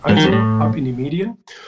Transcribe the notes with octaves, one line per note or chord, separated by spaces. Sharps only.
G#2
D#3
F2
A2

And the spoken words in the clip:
Also ab in die Medien.